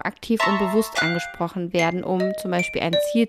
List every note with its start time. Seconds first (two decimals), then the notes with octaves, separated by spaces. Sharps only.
0.40 E5 A5 A#5 C6 C#6
0.95 G4 F5 F#6
1.79 C7
2.20 D#5
2.59 D7
2.93 D5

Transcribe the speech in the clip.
aktiv und bewusst angesprochen werden, um zum Beispiel ein Ziel